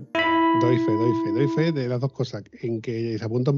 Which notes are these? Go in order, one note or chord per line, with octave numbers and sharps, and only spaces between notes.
E4 B5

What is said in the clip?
Doy fe, doy fe, doy fe de las dos cosas, en que se apunta un